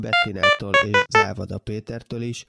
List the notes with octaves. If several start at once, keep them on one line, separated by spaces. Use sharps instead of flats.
F5
D5
C#5
B4
A4